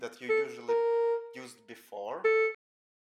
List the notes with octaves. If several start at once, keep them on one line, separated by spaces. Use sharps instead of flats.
A4
A#4
A4